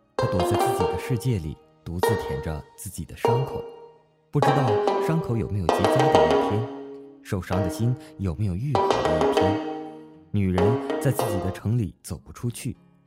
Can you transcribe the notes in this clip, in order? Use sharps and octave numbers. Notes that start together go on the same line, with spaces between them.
C5
F4
F4
G4
A#4
A#4
A#4
C#4
C4
G#3
G3
F3
D#3
D#3
D#3
C#3
D#3
G3
F3
D#3
C#3
D#3
C#3
D#3
F3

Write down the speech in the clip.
他躲在自己的世界里，独自舔着自己的伤口，不知道伤口有没有结痂的一天，受伤的心有没有愈合的一天。女人在自己的城里走不出去，